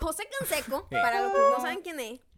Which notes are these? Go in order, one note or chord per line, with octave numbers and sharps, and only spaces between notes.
F5
G4
C#5
B3